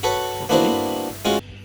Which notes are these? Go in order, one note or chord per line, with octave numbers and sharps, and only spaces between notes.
F#4 A4 B4 C#5
A#3 B3 D4 E4 F#4 C5
G#3 C#4 F4 F#4